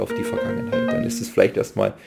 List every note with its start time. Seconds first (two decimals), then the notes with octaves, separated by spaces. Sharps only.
0.10 A#3 A#4
0.25 A#4
0.37 A#3 C5
0.49 A#4
0.72 A#3 C5
0.88 D#5